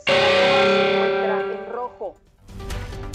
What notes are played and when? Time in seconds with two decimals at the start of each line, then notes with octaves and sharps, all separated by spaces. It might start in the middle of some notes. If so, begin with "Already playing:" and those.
0.09 G4 C#5 D5